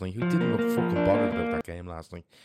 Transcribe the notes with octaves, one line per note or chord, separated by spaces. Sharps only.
F3
A#3
A#3
F3
D4
A#3
A#3